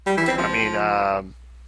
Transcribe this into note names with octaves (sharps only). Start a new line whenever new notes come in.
G3
E3
C4
F3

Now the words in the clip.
I mean, um,